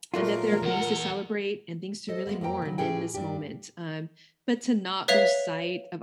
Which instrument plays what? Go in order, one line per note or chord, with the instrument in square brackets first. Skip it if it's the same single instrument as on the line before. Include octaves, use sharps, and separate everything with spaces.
[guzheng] A#2 F#3 A3 [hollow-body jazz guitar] F4 [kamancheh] A#4
[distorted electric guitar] E2 F#5
[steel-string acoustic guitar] A4 C5 D#5
G#3 A#3 B3
F2 A#3 G4 G5 A#5
C#3 F#3
A2 C#4 G4 G#4 B4 G5
G2 D4 G4
[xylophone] B4 C#5 E5 F5 B6 F7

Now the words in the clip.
and that there are things to celebrate and things to really mourn in this moment. Um, but to not lose sight of